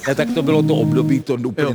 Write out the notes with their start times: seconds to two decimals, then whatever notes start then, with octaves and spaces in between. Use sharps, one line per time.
0.19 A#3
0.29 B3
0.40 C#4
0.50 B2 D#3 G#3 D#4
0.82 D#3 D#4